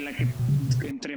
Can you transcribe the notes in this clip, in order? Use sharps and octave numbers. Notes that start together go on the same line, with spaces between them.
B2
B2
C#3
B2